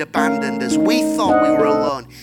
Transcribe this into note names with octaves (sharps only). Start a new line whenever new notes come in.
A3 C#4 A#4 F5
D#4
C4 D4 C5 D#5 F#5
A4